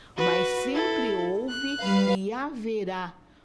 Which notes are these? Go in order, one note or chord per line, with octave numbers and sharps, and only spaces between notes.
F#4 B4
E4 A4
F#6
G3 B4 F5